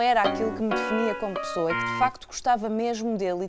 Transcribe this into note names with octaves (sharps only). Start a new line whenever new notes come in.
G2 C#4 F#4 D#5 G5
A#3 C#4 D4 F#4 B4
D5 D#5
A#2 A#4 C6